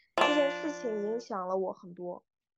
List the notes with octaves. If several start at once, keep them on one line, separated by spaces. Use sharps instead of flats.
F3 D4